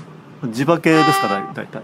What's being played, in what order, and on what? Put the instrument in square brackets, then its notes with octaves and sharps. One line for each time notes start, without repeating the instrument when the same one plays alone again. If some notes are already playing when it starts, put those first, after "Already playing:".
[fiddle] G4